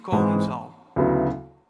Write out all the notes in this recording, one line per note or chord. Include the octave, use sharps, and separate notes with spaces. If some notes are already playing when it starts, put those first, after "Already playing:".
G#2 E3 G#3 C4
D2 C#3 F#3 B3 E4